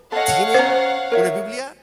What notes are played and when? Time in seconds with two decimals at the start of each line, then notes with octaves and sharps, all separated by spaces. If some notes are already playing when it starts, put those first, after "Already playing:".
0.12 A4 C#5 D#5 F5 F#5
0.54 C#4 C5 A#5
1.12 A#4 C#5 E5